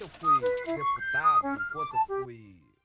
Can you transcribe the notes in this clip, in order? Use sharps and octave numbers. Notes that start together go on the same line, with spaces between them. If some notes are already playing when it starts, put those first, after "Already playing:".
D#6
B4
E4
C#6
G6
D#6
C#4
F6
D6
A5
G4